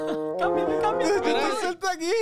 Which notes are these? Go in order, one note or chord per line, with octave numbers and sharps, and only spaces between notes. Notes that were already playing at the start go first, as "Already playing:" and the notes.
Already playing: D#3 D#4
F#3
F3 F4 G#4
D#4 F#4
D#3 D#4 F#4
F#4 A#4
F3 G#4 B4
F#4 A#4
A#3
G#4
F#4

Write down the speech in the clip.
Cámbiame, Yo, cámbiame. yo estoy suelta aquí.